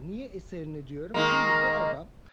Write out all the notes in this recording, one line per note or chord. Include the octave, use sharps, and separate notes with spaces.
D#3 G#3 A#3